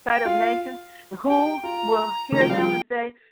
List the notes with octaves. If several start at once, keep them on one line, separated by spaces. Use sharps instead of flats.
G5
F4 F5
G4 G5
F4 A#5
D#3 A#5
F3 G5
G3 F5
F3 G5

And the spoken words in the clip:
sight of nations. Who will hear them and say,